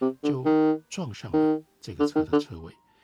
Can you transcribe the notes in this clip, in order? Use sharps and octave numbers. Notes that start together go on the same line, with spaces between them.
C3
D3
D#3
D#3
D3
D#3
D3